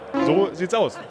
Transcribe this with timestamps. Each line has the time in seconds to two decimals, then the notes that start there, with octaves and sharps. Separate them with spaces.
0.14 C#4
0.16 E4
0.19 F4
0.22 F3